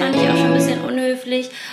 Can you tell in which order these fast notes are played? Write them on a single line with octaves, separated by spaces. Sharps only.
C#4 E3 A#2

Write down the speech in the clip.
fand ich auch schon ein bisschen unhöflich.